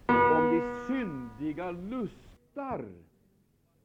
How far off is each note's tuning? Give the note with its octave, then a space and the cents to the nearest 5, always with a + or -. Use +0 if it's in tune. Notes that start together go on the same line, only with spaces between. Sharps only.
B3 -30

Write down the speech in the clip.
om de syndiga lustar